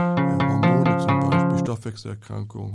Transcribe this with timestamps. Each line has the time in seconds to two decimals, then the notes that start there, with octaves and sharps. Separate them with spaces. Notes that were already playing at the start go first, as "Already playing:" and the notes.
Already playing: F3
0.17 C#3
0.40 C#3
0.63 F3
0.86 F3
1.08 C#3
1.32 F3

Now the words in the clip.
Äh, Hormone zum Beispiel, Stoffwechselerkrankungen,